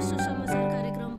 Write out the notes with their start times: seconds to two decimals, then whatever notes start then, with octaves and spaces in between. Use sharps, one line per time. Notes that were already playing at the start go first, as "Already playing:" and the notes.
Already playing: G2 F#3 C#4
0.19 G5
0.48 D3 G3 F#5